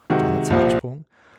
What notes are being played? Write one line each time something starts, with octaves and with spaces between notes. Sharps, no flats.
C3 D#3 G#3 F#4
C2 A#2 F3 C4